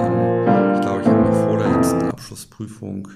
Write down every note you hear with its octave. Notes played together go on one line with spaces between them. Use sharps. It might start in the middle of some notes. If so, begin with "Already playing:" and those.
Already playing: A#2 F3 C4 F4
D3 G3 A#3 F4
A2 E3 A3 C4
F2 C3 E3